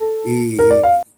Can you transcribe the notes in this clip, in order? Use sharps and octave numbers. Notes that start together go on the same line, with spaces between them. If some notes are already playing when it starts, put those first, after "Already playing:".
Already playing: A4
A#4
D5
F5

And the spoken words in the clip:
y,